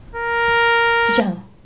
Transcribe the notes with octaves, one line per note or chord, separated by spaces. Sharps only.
A#4